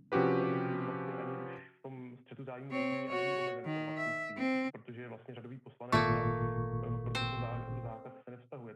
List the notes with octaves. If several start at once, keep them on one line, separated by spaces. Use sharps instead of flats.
C3 F3 C#4 F#4 G4 B4
C4 C#5
F#4 C#5
D#3
E5
C4
G#1 A#2 A3 A#3 C#6
C4 C5